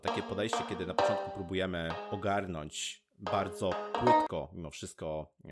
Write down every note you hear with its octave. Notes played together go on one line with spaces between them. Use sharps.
A#3
A#3
G3
G#3
G#3
G#3
A#3
D#4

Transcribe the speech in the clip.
Takie podejście, kiedy na początku próbujemy ogarnąć bardzo płytko, mimo wszystko,